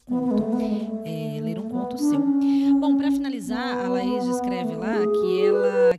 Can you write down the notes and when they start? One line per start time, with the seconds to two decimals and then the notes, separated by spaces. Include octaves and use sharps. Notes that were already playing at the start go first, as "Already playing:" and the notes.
0.09 B3
0.23 B3
0.31 G#3
0.38 A3
0.53 B3
0.61 A3
0.69 G#3
0.78 A3
1.71 B3
1.99 D4
2.14 C#4
3.46 B3
4.64 A3
4.93 G#4
5.23 F#4
5.38 G#4
5.52 B4
5.67 B4